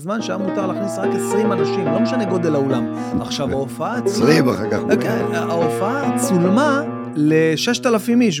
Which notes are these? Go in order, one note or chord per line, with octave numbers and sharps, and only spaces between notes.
A#2 D#4
C#4
D#4
A#2
E4
A#2 G4
A#4
A#2
G4
A#2 E4
A#2
A#2 D#4
B3
A#2
B3
A#2
A#2
G3
G#3
A#3
B3
A#2 C#4
G#3
A#2
G3
A#3
A#2 G#3
A#2 A#3
A#2 B3
C#4
A#2 C#4
A#3
B2
B2
B2
B2